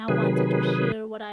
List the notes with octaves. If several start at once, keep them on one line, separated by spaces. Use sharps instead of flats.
C3 D#3 F#3 G#4 B4